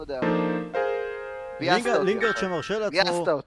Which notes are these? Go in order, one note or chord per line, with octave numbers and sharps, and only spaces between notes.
F3 A#3 D4 D#4 A4 C5
G#4 A#4 C5 F5
G4 G#6
E6 F6 G6 A6 A#6 C#7